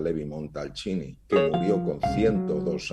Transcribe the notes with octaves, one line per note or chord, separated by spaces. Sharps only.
G#4 C#5
F3 F5
D1 C2 C#3 F5
F#3